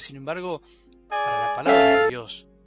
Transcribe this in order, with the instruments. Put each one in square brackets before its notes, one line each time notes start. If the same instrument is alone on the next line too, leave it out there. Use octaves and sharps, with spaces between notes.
[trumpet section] G#4 D5 G#5
[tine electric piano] C#4 E5 [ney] A4 [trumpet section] F5